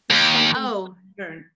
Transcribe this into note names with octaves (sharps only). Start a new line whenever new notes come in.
D#2